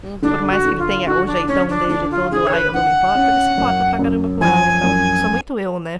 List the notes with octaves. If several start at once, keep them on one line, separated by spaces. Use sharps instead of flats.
D3 D4
F#4
D3
F4
D3 F#4
D4
D3 C#4
D4
D3 D4
F4
D3 G#4
C#5
B4
D3 F#5
C#4
F#2
F#2
F3 G#5
F#2